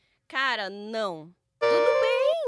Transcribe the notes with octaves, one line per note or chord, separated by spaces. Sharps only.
A#4 D5
C5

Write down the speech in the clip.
Cara, não. Tudo bem.